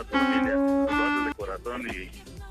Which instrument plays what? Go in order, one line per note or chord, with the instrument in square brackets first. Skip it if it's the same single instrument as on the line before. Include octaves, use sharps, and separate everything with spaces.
[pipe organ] C4 [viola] C#4
[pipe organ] C#4
[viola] D4